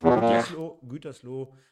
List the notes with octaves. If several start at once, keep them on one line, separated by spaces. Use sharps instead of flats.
E2
B2
A2
A#2